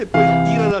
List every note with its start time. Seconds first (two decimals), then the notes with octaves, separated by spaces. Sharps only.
0.14 C3 E3 F5